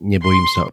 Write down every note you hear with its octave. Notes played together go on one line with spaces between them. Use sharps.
C6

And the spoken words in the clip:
nebojím sa